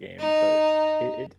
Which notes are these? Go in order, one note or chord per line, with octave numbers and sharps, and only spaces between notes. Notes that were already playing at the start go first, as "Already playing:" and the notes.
D#4